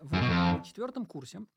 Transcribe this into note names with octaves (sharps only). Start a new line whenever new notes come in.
F#2
B2
F2